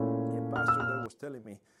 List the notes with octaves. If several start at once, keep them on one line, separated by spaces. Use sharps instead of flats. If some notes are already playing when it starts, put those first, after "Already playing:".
Already playing: A#2 A3 C#4 E4
F6
E6
F6